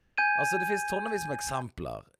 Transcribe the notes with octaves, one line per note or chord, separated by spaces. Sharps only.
G#5 G6 G#6 D#7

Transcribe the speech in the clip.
Altså, det finnes tonnevis med eksempler.